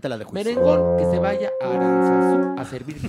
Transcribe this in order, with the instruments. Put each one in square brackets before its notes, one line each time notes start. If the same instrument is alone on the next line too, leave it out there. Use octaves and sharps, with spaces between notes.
[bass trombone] F2 [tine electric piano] C5
[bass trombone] F#3 [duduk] C#4